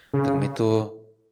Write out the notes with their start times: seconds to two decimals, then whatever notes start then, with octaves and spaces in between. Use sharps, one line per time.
0.13 C#3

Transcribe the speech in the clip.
tak mi to